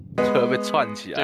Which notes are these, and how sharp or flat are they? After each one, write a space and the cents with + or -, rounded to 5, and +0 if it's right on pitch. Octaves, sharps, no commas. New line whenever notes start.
G#3 +0 B3 +0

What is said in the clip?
就会被串起来。